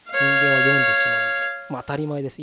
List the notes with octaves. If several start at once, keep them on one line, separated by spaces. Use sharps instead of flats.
C#5 F5